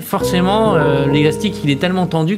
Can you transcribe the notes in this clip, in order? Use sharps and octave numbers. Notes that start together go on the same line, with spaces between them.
C2 B4
A4
C3 D#3
B4
A#4
G#2 A#4